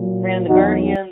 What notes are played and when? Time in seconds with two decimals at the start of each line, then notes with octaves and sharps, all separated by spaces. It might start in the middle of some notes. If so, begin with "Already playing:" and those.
Already playing: A#2 F#3
0.46 E2 D#3 F#3 D#4 F#4